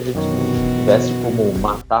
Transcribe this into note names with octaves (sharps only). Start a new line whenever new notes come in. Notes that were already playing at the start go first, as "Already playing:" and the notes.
F#2 B2 D#3 E3 F#4 C#5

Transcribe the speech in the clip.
gente não tivesse como matar